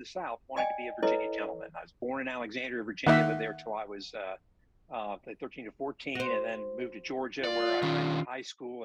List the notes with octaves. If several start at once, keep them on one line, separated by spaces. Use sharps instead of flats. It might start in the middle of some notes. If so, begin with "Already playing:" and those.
D5 D#5 G5 G#5
E4 A4 B4 C#5 D#5
D#3 A#3 D#4 E5 F#5
F#4 C5
F4 D5
D#3 C#4 D4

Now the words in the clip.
the South wanting to be a Virginia gentleman. I was born in Alexandria, Virginia, lived there till I was uh, uh, 13 to 14, and then moved to Georgia, where I went to high school